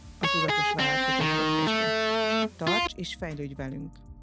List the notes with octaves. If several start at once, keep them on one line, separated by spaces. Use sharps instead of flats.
C#5
G#4
C4
D#3
A3
F4